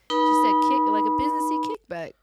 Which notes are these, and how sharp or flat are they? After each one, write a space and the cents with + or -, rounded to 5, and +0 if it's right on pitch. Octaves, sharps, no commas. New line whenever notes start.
D#4 +0 B4 -35 B5 -20